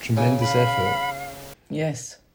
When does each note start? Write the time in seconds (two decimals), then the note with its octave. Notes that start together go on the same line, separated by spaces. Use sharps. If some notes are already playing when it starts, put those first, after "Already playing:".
0.17 F#2 C#3 E3 G#5
0.41 F5 B5